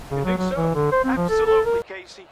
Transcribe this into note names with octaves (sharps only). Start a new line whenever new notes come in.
C#3
F#3
F#3
E3
D3
C5
C4
F3
A4
A4
A#4